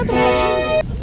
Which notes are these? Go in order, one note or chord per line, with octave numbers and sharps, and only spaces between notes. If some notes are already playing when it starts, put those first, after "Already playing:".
B3 F#4 A4 D#5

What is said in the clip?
otro camión, güey.